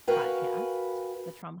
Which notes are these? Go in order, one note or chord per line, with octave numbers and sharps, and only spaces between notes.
F#4 A#4 B4 F5 G5 G#5